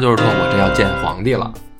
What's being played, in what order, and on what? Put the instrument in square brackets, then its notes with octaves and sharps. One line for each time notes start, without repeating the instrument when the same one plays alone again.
[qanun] C3 [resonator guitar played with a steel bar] D#3 [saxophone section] G3 B4 F5 [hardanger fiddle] C5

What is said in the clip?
就是说我这要见皇帝了，